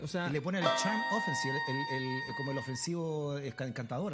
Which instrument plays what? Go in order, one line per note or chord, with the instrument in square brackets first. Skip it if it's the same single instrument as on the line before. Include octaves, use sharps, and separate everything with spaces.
[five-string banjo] C4 G4 E5 [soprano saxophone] A#5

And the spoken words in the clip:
O sea, Y le pone el charm offensive, el, el- el- como el ofensivo encantador,